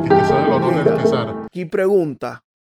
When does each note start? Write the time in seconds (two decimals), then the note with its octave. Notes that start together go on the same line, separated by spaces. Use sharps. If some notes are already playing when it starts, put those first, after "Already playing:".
Already playing: G2 E3
0.10 G2 G4
0.29 A3
0.47 A3
0.67 E3
0.86 A3
1.04 A3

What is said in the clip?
Que te sabe el honor de empezar. Aquí pregunta,